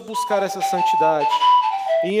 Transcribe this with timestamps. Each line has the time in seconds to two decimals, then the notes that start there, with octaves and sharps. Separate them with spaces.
0.14 B5
0.30 G5
0.61 G5
0.77 A5
1.20 A5
1.30 B5
1.40 B5
1.62 A5
1.72 G5
1.88 E5